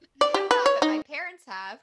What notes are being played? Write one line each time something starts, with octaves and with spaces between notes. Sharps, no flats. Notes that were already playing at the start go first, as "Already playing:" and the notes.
D5
G4
B4
C#5
D#4